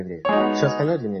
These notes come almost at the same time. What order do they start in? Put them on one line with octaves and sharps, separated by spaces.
C#5 G#3 D#4 F#4 B3